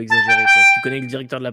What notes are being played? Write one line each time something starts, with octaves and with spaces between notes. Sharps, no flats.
A5
G5
G5